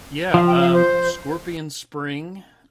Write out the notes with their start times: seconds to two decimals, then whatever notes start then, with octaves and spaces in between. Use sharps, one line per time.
0.34 F3 F5
0.46 G5
0.61 F5
0.73 C5